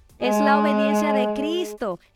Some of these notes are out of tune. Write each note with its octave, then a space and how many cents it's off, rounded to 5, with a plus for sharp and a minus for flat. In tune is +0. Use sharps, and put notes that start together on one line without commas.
G#3 +20